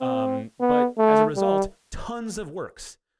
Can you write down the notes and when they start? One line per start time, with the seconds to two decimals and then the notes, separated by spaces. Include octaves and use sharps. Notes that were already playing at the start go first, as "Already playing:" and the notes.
Already playing: C4
0.60 B3
0.98 A3
1.36 G3